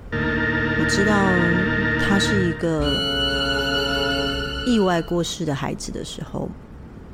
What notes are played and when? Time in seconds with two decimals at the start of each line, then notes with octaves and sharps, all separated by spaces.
0.12 D2 A2 A#3 D#4 A#4 A5
2.79 B1 C#3 A4 F6 F#6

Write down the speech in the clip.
我知道他是一个意外过世的孩子的时候，